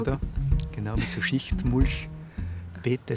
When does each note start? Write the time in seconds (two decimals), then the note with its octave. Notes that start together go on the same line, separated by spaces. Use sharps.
0.08 F3
0.22 D#3
0.37 C#3
0.51 D#3
0.94 F3
1.51 F#3
1.66 F3
1.81 D#3
2.38 F2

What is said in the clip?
oder? Genau, mit so Schichtmulchbeete